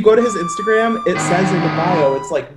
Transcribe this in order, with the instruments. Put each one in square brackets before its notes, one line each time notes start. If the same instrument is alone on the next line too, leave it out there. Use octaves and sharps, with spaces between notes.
[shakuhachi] D6
[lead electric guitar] A2 D#3
[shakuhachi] B5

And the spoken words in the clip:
go to his Instagram, it says in the bio, it's like